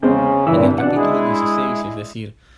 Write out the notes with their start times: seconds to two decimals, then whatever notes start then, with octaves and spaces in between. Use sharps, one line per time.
0.03 E2 C#3 G#3 C4 C#4
0.46 G2 A#2 E3 E4 E6
0.63 C3
0.78 B2 D4 F#5
0.96 G#3 E4 G#4